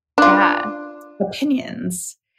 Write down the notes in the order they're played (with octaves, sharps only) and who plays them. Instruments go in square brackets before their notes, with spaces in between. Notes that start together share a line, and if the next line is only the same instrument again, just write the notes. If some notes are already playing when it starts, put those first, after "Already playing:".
[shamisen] D4 F4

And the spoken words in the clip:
yeah opinions.